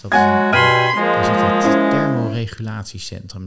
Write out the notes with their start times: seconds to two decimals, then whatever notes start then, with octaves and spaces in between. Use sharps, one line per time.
0.12 F#3 G#3 F#4 F#5 G#5 G#6
0.53 G2 B2 G5 G#5 B5 C6 F6 D#7
0.96 F3 G#3 A#3
1.64 C#4 E4 C5